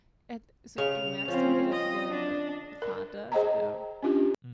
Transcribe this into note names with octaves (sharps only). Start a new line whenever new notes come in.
C#3 F7
F3 C4 C#4
D#5
D4
A#4
G#4 C5 D#5 G5 A5 A#5
C#4 D4 F4 G4